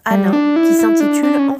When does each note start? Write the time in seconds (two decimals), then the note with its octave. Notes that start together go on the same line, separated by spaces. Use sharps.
0.11 G3
0.33 D4
0.56 E4
0.79 E4
1.00 D4
1.23 D4
1.39 C#4